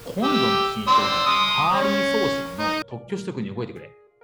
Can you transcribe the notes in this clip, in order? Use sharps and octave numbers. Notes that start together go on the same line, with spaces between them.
G4 E6
D5 C6 E6
C6 D#6
C#4
D#4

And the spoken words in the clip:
今度の新商品ハーリー送信の特許取得に動いてくれ。